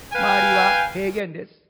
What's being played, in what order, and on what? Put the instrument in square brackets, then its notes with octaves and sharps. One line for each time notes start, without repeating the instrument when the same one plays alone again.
[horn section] B4 F5 G5 G#5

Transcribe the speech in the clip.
周りは平原です。